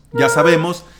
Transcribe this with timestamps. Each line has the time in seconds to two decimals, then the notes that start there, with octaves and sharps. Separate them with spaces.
0.14 A#4
0.35 B4